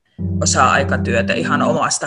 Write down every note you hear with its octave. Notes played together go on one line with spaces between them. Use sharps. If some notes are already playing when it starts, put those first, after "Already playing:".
F#2 E3 G3
F#2 E3 G3
A2 G3 B3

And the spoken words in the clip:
osa-aikatyötä ihan omasta